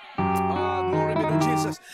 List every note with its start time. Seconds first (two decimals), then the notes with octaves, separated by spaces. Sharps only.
0.18 F#2 G4
0.56 F#3 F#4
0.93 D#3 D#4
1.16 E4
1.24 D#4
1.29 D#3 E4
1.41 G4